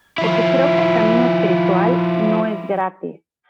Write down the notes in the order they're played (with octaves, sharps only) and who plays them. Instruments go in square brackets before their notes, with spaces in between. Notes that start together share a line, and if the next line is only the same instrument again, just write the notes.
[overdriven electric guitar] F3 E4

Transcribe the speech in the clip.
porque creo que el camino espiritual no es gratis.